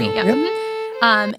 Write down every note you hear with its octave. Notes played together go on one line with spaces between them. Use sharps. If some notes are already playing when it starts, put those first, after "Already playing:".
Already playing: A4
C5